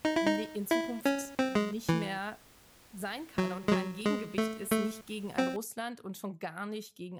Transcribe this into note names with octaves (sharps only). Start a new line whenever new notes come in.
D#4
E4
D#4
E4
C#4
C4
G#3
E3
F#3
G#3
F#3
G#3
A3
A3
C4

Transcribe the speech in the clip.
ne, in Zukunft nicht mehr sein kann und kein Gegengewicht ist, nicht gegen ein Russland und schon gar nicht gegen